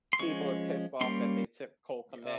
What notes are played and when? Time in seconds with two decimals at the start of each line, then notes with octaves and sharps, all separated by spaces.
0.13 C6
0.19 F3 G#3 C#4 C#6
1.01 G3 A#3 C#4 C6